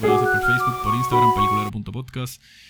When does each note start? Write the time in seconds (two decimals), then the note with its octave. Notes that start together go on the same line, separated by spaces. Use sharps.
0.03 G#4
0.08 F#4 D6
0.25 F#6
0.43 F6
0.60 D6
0.73 D6
0.86 C#6
0.99 C#6
1.12 F#4 B5
1.37 C#6